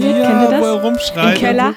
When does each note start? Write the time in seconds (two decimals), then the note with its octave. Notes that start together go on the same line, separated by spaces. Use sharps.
0.01 G3 B3 C#4
0.24 C4 D4 E4
1.22 B1 B4 D#5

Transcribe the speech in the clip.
wird? Ja, Kennt ihr das? wo er rumschreit. Im Keller?